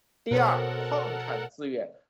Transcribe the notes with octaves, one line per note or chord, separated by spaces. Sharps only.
B2 A4 A#4 C5 C#5 F#5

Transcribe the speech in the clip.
第二，矿产资源。